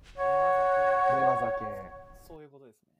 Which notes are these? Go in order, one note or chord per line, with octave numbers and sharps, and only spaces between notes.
C#5 F#5